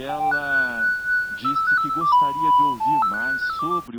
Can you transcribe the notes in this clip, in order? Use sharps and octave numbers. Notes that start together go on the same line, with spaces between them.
G5
G5
F#6
F#6
E6
E6
F#6
E6
E6
D6
B5
A5
E6
F#6
F#6
E6
D6
D6